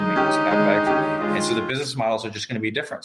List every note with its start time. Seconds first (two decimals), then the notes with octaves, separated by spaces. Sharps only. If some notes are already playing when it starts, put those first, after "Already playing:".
Already playing: G#3 D#4
0.16 C#4 G4
0.51 G#3
0.87 C#4 G4
1.22 G#3 F4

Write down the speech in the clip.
maintenance capex. And so the business models are just going to be different.